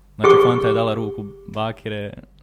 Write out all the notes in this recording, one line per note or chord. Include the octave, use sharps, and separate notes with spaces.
G4 G#4 C#6